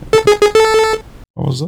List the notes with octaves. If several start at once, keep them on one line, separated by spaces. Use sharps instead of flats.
A4
G#4
G#4
A4